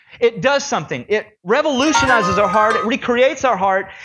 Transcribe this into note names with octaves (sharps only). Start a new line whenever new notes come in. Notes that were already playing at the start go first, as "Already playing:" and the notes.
G#4 D#5
G4 C#5 A#5 F6
D4 C5 G#6
D#6
G6
G4 C5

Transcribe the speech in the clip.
it does something. It revolutionizes our heart, it recreates our heart,